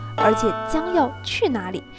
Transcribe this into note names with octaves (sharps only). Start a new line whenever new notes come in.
A3 A4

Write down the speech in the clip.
而且将要去哪里，